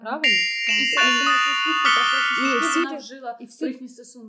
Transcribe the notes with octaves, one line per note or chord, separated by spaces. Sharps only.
A#6 C7 D7 F7
D7 E7 F#7
C#6 F#6 A6 D7 E7 F7
D#6 A6
D6 F6 F#6 B6 C#7 G7
E7